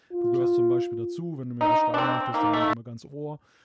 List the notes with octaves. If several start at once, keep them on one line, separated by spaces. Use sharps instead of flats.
F4
D#4
D4
C4
A#3 D#4
A3